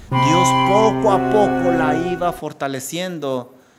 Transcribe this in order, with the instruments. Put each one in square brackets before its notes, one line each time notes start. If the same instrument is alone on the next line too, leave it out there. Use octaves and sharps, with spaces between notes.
[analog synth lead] C3 [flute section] G5 B5 C6
[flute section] F#4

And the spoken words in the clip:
Dios poco a poco la iba fortaleciendo.